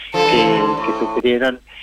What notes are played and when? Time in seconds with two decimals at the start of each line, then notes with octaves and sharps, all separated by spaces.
0.14 D3 F3 A4
0.24 E3 G3
0.35 D3 F3
0.45 C3 E3
0.56 D3
0.77 A2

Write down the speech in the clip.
que, que sufrieron